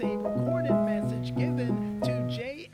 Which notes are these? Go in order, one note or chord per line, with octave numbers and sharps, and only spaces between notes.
G#3 B4
D#5
B2
E5
G#3 E5
B2
B2
G#3
B2 D#5